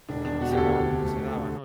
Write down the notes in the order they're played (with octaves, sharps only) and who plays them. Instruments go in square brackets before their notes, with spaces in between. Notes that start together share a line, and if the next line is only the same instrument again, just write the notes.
[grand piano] E1 [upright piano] D4
[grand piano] E2 [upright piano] D4
[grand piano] B2 [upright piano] F#4
[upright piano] G4
[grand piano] D2 [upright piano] A4
[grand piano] D2
C3
A3
A3
D3